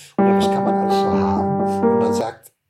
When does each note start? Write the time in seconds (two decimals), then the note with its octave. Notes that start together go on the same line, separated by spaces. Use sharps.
0.18 G3
0.43 G3
0.66 G3
0.89 G4
1.13 G2
1.37 G3
1.59 G3
1.83 A#3